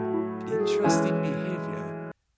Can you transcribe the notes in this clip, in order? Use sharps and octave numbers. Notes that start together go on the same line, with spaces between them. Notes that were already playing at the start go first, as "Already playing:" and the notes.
Already playing: A2 F#3 A3
E4
A4
G#4
E3 G#3 C#4 E4